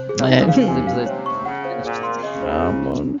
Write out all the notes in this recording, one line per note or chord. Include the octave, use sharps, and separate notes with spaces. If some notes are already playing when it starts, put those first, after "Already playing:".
Already playing: C5
G#4
C#3 D#4
F5
C3 G#5
F5
C3 C#5
C#6
C#3 F#5
C5
A#2 G#4
C6
C#3 D#5
C5
G#4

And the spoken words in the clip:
Tá É. todos os episódios da Netflix. Ah, mano.